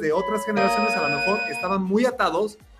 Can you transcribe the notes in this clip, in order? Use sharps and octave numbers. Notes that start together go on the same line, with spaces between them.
C#5 B5
A#3 D#6 D#7
F#6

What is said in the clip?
de otras generaciones a lo mejor estaban muy atados